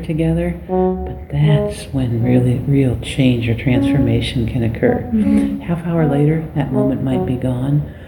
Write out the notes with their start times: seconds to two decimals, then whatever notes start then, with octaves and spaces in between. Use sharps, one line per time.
0.69 F#3
1.44 G#3
2.20 F#3
3.71 C#4
4.85 B3
5.22 C#4
5.98 B3
6.74 G#3
7.12 F#3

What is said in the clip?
together, but that's when really real change or transformation can occur. Mm-hmm. Half hour later, that moment might be gone.